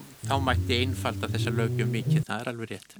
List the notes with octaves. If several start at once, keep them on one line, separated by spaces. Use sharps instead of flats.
A2
F#2
E2
F#2
G2
A2
B2
C3
D#3